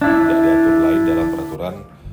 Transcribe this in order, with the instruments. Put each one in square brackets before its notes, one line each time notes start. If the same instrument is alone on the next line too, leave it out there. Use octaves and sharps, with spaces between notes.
[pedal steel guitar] D4 E4